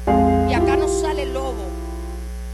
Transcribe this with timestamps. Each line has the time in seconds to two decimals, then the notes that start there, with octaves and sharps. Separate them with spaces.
0.07 F2 G#3 G#4 F5
0.56 E4 F4 G4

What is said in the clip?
Y acá nos sale lobo.